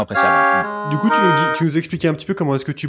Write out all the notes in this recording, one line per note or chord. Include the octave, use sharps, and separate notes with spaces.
C#4 G4 C#5 F5
G#3
D#4 A#4 D#5